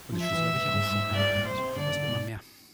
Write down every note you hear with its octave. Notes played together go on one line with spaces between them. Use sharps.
F3
E5
E3
A2
A2
G#2
G#2
A2
G#2 D5
A2
C5
C3
D3 D5
D3
B2